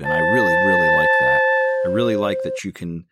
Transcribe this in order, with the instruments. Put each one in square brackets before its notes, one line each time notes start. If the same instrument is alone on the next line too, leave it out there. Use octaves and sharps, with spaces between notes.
[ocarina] C5 [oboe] A5